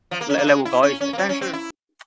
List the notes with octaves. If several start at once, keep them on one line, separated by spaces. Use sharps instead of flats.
F3
A#3
C#4
A#3
G#3
E4
C#4
C#4
A#3
C4
C#4
C4
E4